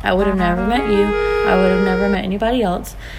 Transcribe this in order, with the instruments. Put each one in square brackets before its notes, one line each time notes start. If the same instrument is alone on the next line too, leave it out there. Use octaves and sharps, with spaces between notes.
[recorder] G#3
G#3
A#3
[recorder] C#4 [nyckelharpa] G#4
[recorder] D#4
A#4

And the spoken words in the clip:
I would have never met you. I would have never met anybody else.